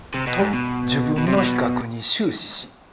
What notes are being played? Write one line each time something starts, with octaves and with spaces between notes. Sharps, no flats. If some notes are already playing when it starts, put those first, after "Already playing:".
C3
B2
G#2
B2
B2
C3
B2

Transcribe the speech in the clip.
と自分の比較に終始し